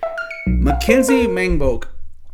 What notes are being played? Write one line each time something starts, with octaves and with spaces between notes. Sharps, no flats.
E5
F6
C#7
B1
F5
C5
A#4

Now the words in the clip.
Mackenzie Mangok